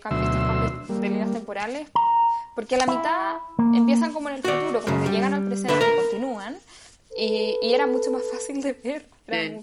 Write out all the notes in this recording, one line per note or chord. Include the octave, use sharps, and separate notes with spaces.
D2 B2 F#3 E5 C6 E6
G3 A#3
A#5
E4
A#3
F#4 D5
F#2 C#3
G3
D3 B4 E5
A#4 A#5
A4 B4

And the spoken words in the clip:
cam- estos cambios de líneas temporales, porque a la mitad empiezan como en el futuro, como que llegan al presente y continúan, y, y era mucho más fácil de ver, era